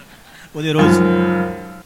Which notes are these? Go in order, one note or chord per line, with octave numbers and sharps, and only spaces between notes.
C#2 F#2 D#3 F3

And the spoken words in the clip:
Poderoso.